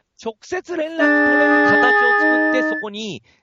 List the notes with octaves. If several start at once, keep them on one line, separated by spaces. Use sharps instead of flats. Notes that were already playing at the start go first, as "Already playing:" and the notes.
D4 G#4 A6
D#4